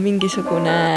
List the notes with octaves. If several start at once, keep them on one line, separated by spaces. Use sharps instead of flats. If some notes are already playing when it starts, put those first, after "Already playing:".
G#5 D6
C4 D#4
C5 C#5 D#5 G#5 A5 C6
B3 D#4 A4 D5 F#6 G6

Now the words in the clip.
mingisugune